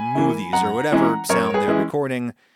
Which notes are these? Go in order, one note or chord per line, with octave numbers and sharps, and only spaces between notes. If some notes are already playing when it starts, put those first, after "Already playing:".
Already playing: G#5 B5
E3 A#3 E4
F#2 F#5 A#5
E3 G#3 C#4 E4
F#2 A#4 C#5
G#4 B4
E3 G#3 C#4 E4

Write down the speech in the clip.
movies or whatever sound they're recording,